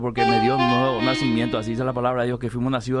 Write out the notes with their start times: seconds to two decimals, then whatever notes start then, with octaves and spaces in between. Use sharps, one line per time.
0.18 G4
0.59 F4
0.99 D#4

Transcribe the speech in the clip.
porque me dio un nuevo nacimiento, así dice la palabra de Dios, que fuimos nacidos